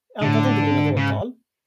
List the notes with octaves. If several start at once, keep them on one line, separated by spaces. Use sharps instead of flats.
A2 D3
G#2
C#3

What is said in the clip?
anta att det inte blir något åtal.